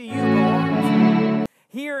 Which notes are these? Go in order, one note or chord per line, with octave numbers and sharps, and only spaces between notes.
A2 E3 A3 C#4 F#4
D3 F#3 A3 E4